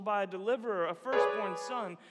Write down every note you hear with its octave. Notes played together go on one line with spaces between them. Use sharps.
G#4 B4 C#5 D5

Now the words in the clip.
by a deliverer, a firstborn son